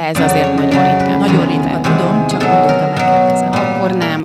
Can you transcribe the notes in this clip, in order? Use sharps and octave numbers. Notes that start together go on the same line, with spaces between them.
F2 C#3 F#3 D5
D5
C#5
D#5
F2 C#3 F#3 D5
B4
E2 C3 D#3 G#3
E2 C3 D#3 G#3
G#4
B2 F#3 A4
A#4
B2 F#3
A#2 G3
A#4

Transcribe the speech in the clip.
De ez azért nagyon ritkán Nagyon fordul ritka, elő. tudom, csak gondoltam, megkérdezem. Akkor nem,